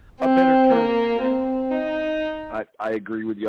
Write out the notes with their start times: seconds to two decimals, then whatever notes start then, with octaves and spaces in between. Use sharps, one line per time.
0.20 C4
0.71 A#3
1.21 C4
1.71 D#4